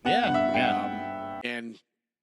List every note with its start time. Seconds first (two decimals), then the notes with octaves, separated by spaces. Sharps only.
0.05 B3 F#5
0.23 G2 F#5
0.34 E5
0.49 G2
0.54 G5
0.63 F#5